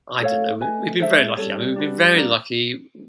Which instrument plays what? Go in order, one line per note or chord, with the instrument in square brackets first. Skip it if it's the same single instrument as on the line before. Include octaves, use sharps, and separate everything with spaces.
[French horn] A3 [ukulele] A4 C#5 F5
[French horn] A3 [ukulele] B4 D#5 G#5
[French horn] G#3 [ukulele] A4 C5 E5
[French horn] G3 [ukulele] C#4 F#4 A4 C#5
[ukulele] D4 F#4 B4
D4 F4 A#4 D5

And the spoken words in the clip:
I don't know. We've been very lucky. I mean, we've been very lucky.